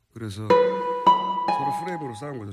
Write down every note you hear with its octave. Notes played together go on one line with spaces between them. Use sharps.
B4
B5
G#5